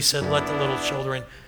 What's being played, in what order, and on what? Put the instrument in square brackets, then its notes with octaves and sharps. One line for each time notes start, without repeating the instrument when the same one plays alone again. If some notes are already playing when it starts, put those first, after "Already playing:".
[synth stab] F#2 [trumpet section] B3 D4 E4 [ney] D5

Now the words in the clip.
said, Let the little children